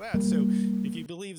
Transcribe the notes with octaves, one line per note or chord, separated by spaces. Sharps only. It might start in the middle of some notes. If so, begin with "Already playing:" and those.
G3 A#3